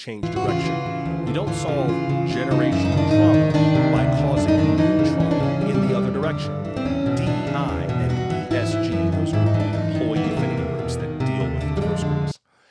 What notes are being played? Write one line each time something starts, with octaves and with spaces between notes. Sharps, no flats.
E3 F4
F#4
C#3 F4
E3
C#3
D2
D3
E3 F4
C#3
E3 F4
C#3
E3 F4
C#3 D#4
F#2 E4
D#4
D#3
D4
G#2 D#4
D#3
D#4
D#3 D4
C3
D2
D3
F#2 D4
D#4
D#3 D4
E3 D#4
C#3
E3 C#4
D4
C#3 C#4
E3 G3
G3
C3
G3
F2
D3
G2
E3
C4
E2 C#4
B2
E3 D4
C#3
E2
B2
G2 F#4
E3
G#2 E4
E3
F#2
D#3
G#2 E4
D#4
E3
D4
F#2 D#4
D#3
E3 B3
A#3
A3
C3 A#3
E2
B2
D#3
C3
D#2 A3
D3
G3
F2 G#3
D3